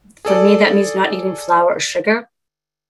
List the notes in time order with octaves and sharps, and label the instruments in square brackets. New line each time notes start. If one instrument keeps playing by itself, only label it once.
[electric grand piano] G#4 A4 D5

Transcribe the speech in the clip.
for me, that means not eating flour or sugar.